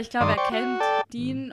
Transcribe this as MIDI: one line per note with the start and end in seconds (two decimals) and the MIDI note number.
0.21 0.34 43
0.21 0.34 51
0.21 0.34 74
0.21 0.34 84
0.21 0.34 87
0.37 0.49 72
0.37 0.49 74
0.37 0.49 79
0.37 0.49 85
0.52 0.80 66
0.80 1.01 69
0.80 1.01 74
0.80 1.01 79
0.80 1.01 81